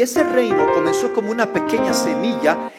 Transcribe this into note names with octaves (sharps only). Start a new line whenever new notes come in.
F4
G4
A#4
C5
G4
D#4
D#4
C4
A#3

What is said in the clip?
ese reino comenzó como una pequeña semilla